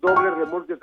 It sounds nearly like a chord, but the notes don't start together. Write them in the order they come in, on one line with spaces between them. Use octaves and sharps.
F6 F#5 G5 C#6